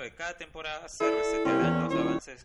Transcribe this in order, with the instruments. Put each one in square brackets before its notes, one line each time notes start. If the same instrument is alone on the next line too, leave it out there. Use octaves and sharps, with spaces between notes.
[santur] E4 D5 [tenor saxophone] A4
[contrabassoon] C2 [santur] A#3 C4 [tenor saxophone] C#4
[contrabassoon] E2 [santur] D5
[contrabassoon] D#1 [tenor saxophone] C#5